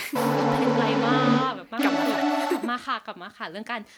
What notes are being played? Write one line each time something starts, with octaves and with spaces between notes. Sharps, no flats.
D3 A#3 C4 C#4 A4 B4
C#4 D4 E5 F#5 A5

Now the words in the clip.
เราไปกันไกลมากแบบมากกลับมาสุดค่ะๆกลับมาค่ะกลับมาค่ะ เรื่องการ